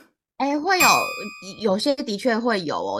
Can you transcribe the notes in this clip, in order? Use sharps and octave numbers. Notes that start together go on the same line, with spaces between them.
D6 D#6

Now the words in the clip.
哎，会有，有些的确会有哦。